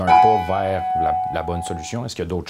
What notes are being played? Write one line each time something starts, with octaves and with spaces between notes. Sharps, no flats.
F#5 G#5 B5 D7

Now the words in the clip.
un pas vers la, bonne solution. Est-ce qu'il y a d'autres